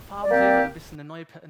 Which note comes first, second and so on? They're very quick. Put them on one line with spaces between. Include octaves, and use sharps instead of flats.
D5 C4 A#3 G4